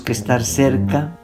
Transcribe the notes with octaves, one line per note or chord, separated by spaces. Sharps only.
G2
G#2
A2
F2
E2
F#2
G2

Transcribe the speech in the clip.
que estar cerca